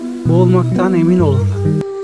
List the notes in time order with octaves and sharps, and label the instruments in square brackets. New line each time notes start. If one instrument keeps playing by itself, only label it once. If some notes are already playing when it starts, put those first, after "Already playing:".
Already playing: [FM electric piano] B3
B2
F#3 B3
G2
D#3 G3